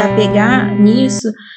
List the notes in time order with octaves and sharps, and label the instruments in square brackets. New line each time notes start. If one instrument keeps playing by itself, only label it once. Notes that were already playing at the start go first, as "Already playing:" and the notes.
Already playing: [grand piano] G3
[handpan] B2
G#3
G#3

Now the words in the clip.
apegar nisso,